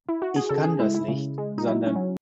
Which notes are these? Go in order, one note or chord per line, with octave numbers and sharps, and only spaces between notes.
E4
F#4
G#4
C#3 A4
G#4
G#3 E4
E4
C#3
G#3
D#4
F#3 E4
C#4
F#3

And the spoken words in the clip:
ich kann das nicht, sondern